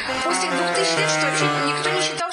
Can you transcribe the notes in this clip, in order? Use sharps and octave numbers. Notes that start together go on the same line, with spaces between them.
C4
F#3
F3
E3
D#3
D3
D#3